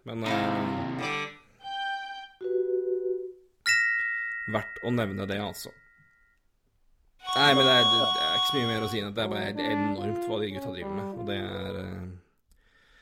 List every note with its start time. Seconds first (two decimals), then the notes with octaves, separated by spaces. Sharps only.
0.26 D#2 C3 D#4 E4 F5
0.99 D3 G3 D5
1.62 G5 G6
2.41 F#4 G4 B4
3.66 F6 A#6 B6 E7
7.23 F#5 C#6
9.21 F#3
9.55 D4
9.98 F4
10.51 C#4
10.81 G3
11.13 F4
11.49 B4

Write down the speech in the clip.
Men uh, Verdt å nevne det, altså. Nei, men det er, det er, ikke så mye mer å si enn at det er bare enormt hva de gutta driver med. Og det er uh,